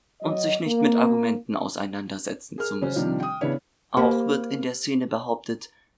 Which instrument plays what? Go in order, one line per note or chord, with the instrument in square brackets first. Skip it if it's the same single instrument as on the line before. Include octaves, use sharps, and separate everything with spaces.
[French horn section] F#3 D#5
A#3
[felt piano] G#4 A#4 F6
C#3 F#3 C#4 C5
C3 D#3 F3 G3 C4 D4
G5 D#6
C#3 B3 D4 E4 C#5
[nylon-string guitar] A#3 [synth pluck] G4 C5 B5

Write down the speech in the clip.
und sich nicht mit Argumenten auseinandersetzen zu müssen. Auch wird in der Szene behauptet,